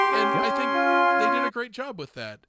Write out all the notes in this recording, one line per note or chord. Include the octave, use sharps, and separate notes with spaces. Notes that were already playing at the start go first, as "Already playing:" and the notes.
Already playing: G4 C6
C#4
C#4
F4
C#4